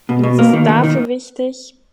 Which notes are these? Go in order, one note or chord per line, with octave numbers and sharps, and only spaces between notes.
B2
B2
A#3
D#3
D#3
D#3